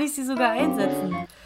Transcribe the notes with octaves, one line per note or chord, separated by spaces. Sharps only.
E4 F5
F#2 C4 F4 G4
D3 C#4 F#4 G#4
F#2 F4 C#6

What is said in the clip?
ich sie sogar einsetzen.